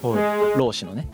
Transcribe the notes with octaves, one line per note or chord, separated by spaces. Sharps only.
G#3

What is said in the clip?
はい老子のね。